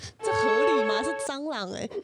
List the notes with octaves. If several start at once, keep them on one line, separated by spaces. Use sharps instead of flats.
A4 C#5